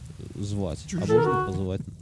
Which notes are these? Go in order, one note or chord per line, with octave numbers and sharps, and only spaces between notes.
A4
A#4
F#4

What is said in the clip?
э, звать, а Чужими. можно позвать